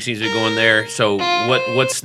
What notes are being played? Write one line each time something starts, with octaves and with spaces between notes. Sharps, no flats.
A#4
F4
C5